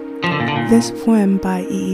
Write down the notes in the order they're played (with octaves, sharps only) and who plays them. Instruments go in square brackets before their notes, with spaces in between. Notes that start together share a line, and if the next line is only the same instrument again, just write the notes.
[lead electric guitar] F3
D3
A#2
D3
A#2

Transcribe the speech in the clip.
This poem by E.